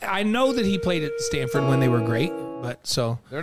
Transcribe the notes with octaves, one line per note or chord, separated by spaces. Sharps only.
A#4
E3 C#4